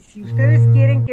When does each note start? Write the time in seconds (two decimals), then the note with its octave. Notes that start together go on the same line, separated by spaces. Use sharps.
0.24 A#2